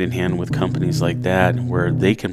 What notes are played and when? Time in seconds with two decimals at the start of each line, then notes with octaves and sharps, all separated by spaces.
0.05 B2
0.27 E3
0.50 B2 D3
0.73 D#3
0.96 B2
1.41 B2
1.76 D3
1.86 B2 D#3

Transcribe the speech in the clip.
in hand with companies like that where they can